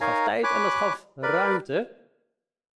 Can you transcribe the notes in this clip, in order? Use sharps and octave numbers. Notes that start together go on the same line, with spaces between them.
D#4 A#4 C#5 F5 G#5 A#5
C#5 G#5 B5 D6 F#6
A#4 B4 D5 B5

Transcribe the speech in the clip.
gaf tijd en dat gaf ruimte.